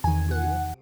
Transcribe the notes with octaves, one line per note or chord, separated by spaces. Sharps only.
E2 D#3 G#5
F#5